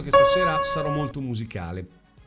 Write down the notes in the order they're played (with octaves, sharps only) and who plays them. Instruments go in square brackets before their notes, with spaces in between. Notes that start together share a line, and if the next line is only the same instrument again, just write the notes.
[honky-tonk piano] C#5